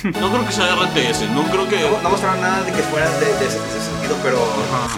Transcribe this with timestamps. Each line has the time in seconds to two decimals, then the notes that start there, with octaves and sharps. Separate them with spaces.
0.14 A2 G#3 F#5 A5
0.79 D#3 F#3 A3
1.44 C3 F#3 A3 E5 G#5
1.76 E5 G#5
2.09 C3 F#3 A3
2.73 C#3 E3 G#3 D#5 F#5
3.06 C#5 E5
3.38 A2 E3 A3 C#5 E5
4.03 C#3 F#3 A3 D#5 F#5
4.35 A4 C#5